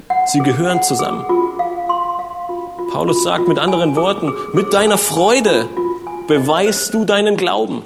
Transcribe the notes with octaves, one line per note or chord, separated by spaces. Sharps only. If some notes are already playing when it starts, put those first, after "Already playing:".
F#5
G#4
F#5
G#4
F4
F5
C6
F5
F4
F4
F4
F4
G#5
G#4
G#4
G#4
G#5
G#5
F4
F4
G#5
D#5
C5